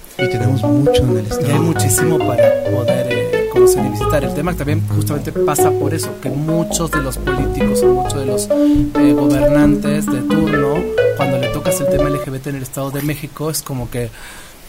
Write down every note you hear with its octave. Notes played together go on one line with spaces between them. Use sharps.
F#3 F#5
G#2
D4
B3
F#3
B3
F#3 G#4
G#2 F#4
B3 F#4
G#2 F5
D5
B3 C#5
G#2 D5
F#3 D5
A1 B4
A1 A4
A1 F#4
G#2 G#4
A1 G#4
F#3
A1
G#2
G#2
A1
F#3
G#1 F#4
G#1
G#3
G#1
G#3
G#1
G#1 F4
G#1
F#4
G#1
G#3 B4
G#1 F#4
G#2 G#4
G#3
D4
B1
D4 A4
D4
D4
G#3
G#3
D4
G#3 B4
G#4
B1 A4
B1 A4
A2 B4
F#3 C#5
A2 D5
F#3 C#5
F#3
D5